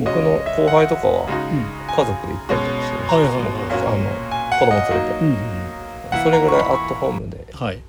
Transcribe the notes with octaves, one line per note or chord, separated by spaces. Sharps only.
C#3 G#3 C#4 F#4 D#5
E5
F#5
C#3 G#3 D#4 F#4
G#5
B2 G#3 C#4 F#4
A#5
A#2 A#3 C#4 F#4
G#5
F#5
D#5
F#3 A#3 D#4 F#4
E3 A#3 E4 F#5
A#5
C#6
B5
C#6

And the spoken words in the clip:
僕の後輩とかはうん。家族で行ったりとかしてるらしいですはいはいはいはい。あの子供連れて。うんうんそれぐらいアットホームでうんはい。